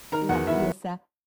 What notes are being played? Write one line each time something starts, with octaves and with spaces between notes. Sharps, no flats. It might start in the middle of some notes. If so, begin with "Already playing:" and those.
D#3 A#4 A#5
E2 F#4 F#5
E2 E4 E5